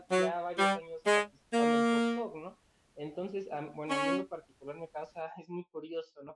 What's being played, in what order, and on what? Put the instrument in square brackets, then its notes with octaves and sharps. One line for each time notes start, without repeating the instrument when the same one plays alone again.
[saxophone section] F#3
G3
G#3
A#3
C#4